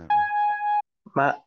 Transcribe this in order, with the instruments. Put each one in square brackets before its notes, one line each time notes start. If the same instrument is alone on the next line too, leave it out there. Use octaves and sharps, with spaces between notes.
[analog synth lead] G#5